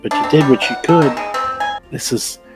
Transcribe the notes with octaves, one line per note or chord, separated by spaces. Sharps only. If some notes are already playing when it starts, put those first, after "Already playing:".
D4
C4
G3
F#5
A4
D#3
G#3
C4
G#5